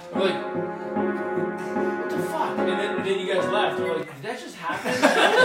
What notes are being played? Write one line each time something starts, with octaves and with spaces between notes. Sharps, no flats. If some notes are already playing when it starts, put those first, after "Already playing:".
Already playing: F3
G#3 C#4 F#4
F3
G#3 C#4 F#4
F3
G#3 C#4 F#4
F3
G#3 C#4 F#4
F#3
B3 F#4 C#5
F#3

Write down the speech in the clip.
We're like, what the fuck? And then and then you guys left. I'm like, did that just happen?